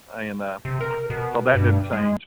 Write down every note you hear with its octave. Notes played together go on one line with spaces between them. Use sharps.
C3
A#4
B2
G2
G#3